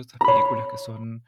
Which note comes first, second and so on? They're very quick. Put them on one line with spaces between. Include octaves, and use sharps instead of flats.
A#5 B5 C#5